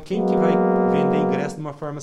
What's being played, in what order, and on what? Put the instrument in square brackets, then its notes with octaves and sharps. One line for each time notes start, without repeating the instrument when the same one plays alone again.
[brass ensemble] F#3 G#3 A#3 B3